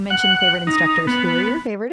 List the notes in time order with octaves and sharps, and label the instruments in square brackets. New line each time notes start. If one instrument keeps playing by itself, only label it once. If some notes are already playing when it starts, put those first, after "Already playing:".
[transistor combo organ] F#5
D#4
B3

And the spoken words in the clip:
mentioned favorite instructors. Who are your favorite